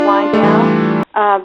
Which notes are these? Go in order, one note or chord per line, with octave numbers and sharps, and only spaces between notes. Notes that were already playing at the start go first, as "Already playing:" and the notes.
Already playing: D4 F4
A3
E3 G3